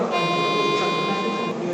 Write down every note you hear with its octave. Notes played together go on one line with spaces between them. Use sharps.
F4